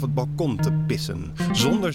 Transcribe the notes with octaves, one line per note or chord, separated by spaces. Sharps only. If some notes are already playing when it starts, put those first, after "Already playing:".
Already playing: D3
D#3
F3
G3
A#3